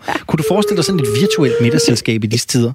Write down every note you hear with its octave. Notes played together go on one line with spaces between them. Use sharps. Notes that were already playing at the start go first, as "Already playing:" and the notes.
A4
G#4
G4
G#4
A4
A#4